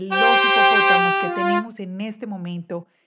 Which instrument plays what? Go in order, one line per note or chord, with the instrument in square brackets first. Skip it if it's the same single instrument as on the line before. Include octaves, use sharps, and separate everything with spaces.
[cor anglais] G4 [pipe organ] C5 G5 G6
[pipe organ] F4